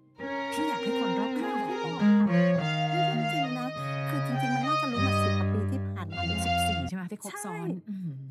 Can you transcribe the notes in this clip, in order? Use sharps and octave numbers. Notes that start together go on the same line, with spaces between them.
C#4 A#4
C4
G#4
A#4
G#3
F3 C#5
D#3 F5
F5
F5
D#5
C#3
G5
D#5
G2 D#5
F2 F5
F5